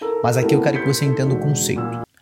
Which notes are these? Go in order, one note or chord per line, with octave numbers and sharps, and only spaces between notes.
A4 A#4 A#5 E6
A3 B3 C4 E4 G4 A#4
C6 G6 B6 C#7
D#4 A4
E1 F#4
A#2 E6